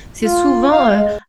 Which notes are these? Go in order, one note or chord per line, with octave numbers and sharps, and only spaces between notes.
F4
F5
G#3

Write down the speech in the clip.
C'est souvent euh,